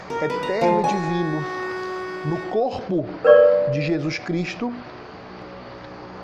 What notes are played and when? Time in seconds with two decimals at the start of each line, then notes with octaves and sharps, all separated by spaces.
0.10 A#4
0.30 B4
0.43 A#5
0.61 F3
0.84 F#4 G#5
3.25 A#4 B4 D5 C#6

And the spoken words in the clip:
eterno e divino no corpo de Jesus Cristo,